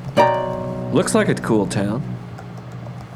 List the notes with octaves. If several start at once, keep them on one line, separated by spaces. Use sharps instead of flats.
B1 D5 G5 A#5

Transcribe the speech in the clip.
Looks like a cool town.